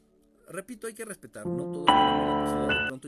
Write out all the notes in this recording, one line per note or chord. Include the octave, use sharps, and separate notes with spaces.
F3
D2 D3 G5 B5
F#6 E7 F#7